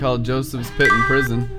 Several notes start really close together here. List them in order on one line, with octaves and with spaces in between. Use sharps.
G6 B6 D6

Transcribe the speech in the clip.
called Joseph's Pit and Prison,